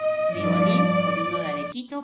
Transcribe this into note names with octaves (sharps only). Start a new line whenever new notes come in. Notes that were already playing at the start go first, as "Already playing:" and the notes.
Already playing: D#5
G2 F3 D5